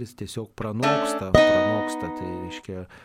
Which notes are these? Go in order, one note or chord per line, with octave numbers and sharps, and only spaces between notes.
A3 C#4 D4
B3 D#4 D#5